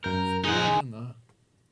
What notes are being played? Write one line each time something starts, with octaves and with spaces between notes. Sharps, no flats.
F#2 A#4 G6
G#3 D#4 F#5
C#2 G#5